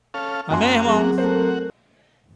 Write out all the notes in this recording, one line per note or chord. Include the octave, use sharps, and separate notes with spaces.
C#4 A4 F5
F#2 A#3 F#4 G#5 C6
F#3 C4 G#4
A3 F#4 A#4 C5